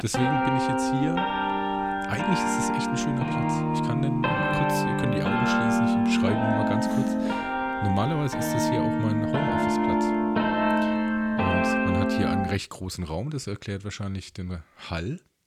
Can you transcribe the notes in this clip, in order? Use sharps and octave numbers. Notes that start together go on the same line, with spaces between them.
C4 G4 A#4
G3 D4 G4 A#4
G3 A#3 D4 F4 A#4
D#3 A#3 F4
D3 G3 D4 A4 C5
G3 A#3 F4 A4
A3 C4 D#4
C4 G4 A#4
D#3 A#3 D#4 A4
A3 D4 F4 A#4
A3 D#4 A4 C5
A3 C4 G4 C5